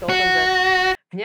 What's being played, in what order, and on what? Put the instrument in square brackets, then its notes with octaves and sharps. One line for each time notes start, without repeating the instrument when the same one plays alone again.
[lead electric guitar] F#4